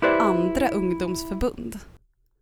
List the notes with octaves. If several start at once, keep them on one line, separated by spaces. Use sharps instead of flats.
E4 G4 B4 C5 D5 E5